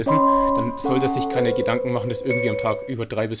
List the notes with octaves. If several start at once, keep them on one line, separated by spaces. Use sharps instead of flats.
C#4 C#5 D#5 B5 C6
C#4 A4 F#5 C#6
B4 C5
B4 C#5 C#7